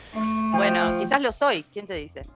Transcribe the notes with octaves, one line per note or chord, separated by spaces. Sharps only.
A3
F3 G5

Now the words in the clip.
Bueno, quizás lo soy, ¿quién te dice?